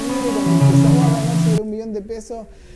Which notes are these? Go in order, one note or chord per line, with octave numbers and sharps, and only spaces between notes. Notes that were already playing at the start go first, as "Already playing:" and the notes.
Already playing: C#4
B3
C#4
E3
C#3
C#3
D3
E3